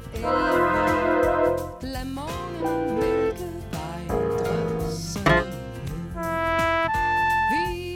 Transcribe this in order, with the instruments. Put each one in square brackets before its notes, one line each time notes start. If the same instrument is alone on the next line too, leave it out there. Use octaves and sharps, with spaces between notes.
[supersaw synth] D#4 F4 B4 C5 E5
[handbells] E4 B4 G5
[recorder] A4
[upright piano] A1 G#4 [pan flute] A#4
[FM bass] E3
[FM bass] A#1 [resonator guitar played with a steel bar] E3 F3 [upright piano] G#4 C5
[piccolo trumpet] E4
A5